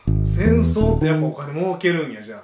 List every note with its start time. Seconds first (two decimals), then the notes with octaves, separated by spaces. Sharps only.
0.07 G#1
0.45 E2
0.81 D#1
1.01 D#3